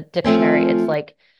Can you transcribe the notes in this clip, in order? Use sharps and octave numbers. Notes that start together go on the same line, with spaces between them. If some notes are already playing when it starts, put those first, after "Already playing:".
F3 A3 C4 C#4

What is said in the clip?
dictionary, it's like